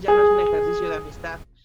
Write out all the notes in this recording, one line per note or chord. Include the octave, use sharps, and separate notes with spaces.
G#4